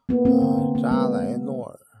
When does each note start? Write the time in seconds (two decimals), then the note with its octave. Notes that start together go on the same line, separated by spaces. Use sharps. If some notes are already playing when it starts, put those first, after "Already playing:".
0.09 A#3 B3
0.25 A#3 C4
0.42 D3
0.59 D3
0.75 A#3
0.91 G#3 B3